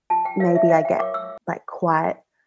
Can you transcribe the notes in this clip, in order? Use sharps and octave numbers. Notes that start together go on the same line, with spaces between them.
F4 A5
G5
A#4 C#5 F5
E5
F4 F5
G5
A#4 C#5 D6
E6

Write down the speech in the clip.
maybe I get like quite